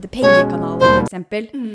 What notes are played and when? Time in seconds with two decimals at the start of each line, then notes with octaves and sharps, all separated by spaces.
0.21 B2 G#3 C#4 F#4 C#5
0.80 E1 D#2 D#3 G3 C5